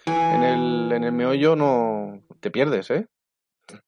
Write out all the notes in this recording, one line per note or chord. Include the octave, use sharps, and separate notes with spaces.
E3 G#5